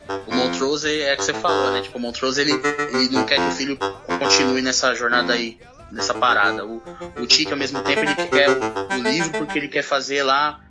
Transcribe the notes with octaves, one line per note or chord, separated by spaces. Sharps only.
G2
F2
G2
A2
G2
C3
D3
D3
C3
A2
F2
G2
F2
G2
F2
G2
A2
G2
A2
F3
F3
D3
C3
G2
G2
G2
G2
A3
G3
F3
C3
C3
A2
G2
G3
A3
G3
A3
G3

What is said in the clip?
o Montrose é que você falou, né? Tipo, o Montrose ele, ele não quer que o filho continue nessa jornada aí, nessa parada. O, o Tiki, ao mesmo tempo, ele quer o, o livro porque ele quer fazer lá